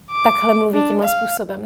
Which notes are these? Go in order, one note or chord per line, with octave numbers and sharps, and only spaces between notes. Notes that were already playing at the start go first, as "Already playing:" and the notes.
D6
D4
F5